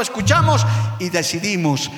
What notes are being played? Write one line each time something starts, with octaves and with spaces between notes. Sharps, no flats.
G3
G#2
G3
D3
A2